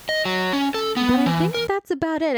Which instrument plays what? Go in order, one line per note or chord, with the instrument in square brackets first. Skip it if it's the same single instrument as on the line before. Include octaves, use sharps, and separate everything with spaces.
[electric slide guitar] D#5
F#3
C#4
A4
B3
E3
A#4